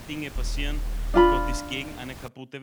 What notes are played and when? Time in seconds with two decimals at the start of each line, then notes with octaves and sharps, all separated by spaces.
0.34 D#1
1.14 D4 F4 B5